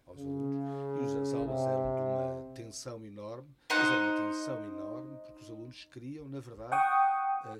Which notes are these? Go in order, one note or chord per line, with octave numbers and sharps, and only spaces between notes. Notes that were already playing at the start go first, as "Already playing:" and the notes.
C#3
C3
D#4 C5 F#5
F#5 G5 C#6 D#6